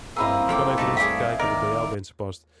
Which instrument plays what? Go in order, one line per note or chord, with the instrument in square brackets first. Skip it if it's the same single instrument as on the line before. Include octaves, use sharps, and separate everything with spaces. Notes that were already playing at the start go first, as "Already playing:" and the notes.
[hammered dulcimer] A#3 C4 E4 [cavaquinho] G#4 B4 D#5 [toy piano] B5 E6
[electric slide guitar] F#2 A#2 F3 [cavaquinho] A4 G5 D6
[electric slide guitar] G2 A3 [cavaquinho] D#4 A5 D6
[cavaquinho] G#4 D5 D#6 [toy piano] F5
[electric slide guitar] D#3 A#4 [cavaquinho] D5 [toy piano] D#5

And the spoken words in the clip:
Um, je kan even rustig kijken wat bij jouw wensen past.